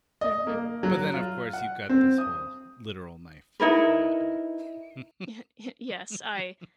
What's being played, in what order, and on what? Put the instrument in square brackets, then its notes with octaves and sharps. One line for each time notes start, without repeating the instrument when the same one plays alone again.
[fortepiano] D#5
A#3
F#3
F4
F#5
C4
D#6
[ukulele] D#4 E4 A#4 B4